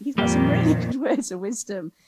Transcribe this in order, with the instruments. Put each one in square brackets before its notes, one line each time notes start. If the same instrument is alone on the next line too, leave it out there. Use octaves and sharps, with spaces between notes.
[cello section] F2 A#2 D#3 [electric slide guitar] G3 A#3 G4